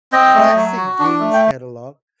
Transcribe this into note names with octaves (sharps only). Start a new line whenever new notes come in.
C4 D#5 G5
A3
F#3
F#4
D4
A3
G5